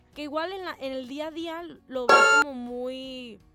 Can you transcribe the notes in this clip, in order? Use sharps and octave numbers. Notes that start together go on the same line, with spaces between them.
A4 C#5 F6